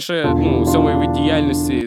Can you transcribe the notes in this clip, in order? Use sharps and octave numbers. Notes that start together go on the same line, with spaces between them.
E1 E2 D3 F4 A4
E4 G4
D4 F4
D3 D4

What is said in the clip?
ще ну, сьомий вид діяльності